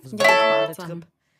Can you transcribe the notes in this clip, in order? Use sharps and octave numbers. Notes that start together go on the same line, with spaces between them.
E4 A4 C#5